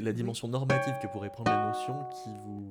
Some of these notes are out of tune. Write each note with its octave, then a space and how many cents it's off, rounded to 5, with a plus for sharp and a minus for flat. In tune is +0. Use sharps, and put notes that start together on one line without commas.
C#5 +10 G5 +15
F#4 +0 D#5 -25